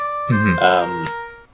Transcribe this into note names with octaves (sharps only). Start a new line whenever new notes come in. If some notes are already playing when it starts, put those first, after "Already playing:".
Already playing: D5
C5
A#4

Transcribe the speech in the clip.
Mm-hmm. Um,